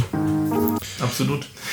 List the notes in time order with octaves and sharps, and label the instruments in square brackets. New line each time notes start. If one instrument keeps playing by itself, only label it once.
[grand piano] G#2 [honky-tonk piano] D#3
[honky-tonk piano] A#3 G#4